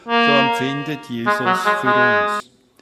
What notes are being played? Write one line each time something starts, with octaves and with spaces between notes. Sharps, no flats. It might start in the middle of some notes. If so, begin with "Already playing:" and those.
A#3
G#3
F#3
G#3
G#3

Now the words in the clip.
so empfindet Jesus für uns.